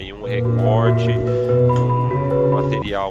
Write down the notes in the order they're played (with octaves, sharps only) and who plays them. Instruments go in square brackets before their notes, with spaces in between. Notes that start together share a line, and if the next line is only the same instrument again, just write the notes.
[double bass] A#2 [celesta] B4
[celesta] F#4
E5
F#4
F#4
B4
[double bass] B2 [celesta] B4
[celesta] B5
B5
[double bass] C#3 [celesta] F#4
[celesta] B4
B5